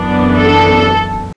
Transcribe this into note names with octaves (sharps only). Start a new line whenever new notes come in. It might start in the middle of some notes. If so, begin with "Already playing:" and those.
Already playing: F#2 E3 B3 D4
A4